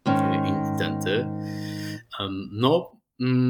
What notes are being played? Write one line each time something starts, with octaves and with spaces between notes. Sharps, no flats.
G#2 D#3 C#4